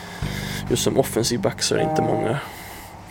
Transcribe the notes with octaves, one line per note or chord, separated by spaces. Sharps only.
G1 B2
D#3 D#5 G5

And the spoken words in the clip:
just som offensiv back så är det inte många